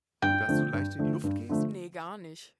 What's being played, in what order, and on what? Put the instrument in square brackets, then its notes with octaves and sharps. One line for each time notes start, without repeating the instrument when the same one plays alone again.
[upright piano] G2 [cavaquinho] G5
[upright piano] D3 F3 A3
G2
D3 F3 A3
G2
D3 F3 A3